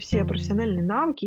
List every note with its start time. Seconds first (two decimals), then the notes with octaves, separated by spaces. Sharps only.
0.12 F2 D3 F3